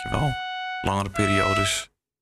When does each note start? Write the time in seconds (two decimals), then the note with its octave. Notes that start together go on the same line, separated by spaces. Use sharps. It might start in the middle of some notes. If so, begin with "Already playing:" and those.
Already playing: F#5
1.16 E5